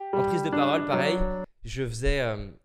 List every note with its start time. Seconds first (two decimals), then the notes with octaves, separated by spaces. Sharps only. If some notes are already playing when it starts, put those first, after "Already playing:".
Already playing: G4
0.13 G3
0.53 D4
0.93 F#3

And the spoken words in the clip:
En prise de parole, pareil, je faisais euh,